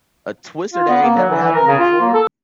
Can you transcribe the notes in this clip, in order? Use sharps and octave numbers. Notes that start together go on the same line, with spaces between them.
F4
B3
A#3
F#3
E3
E3
A#4
C#3
F4
A#3
A4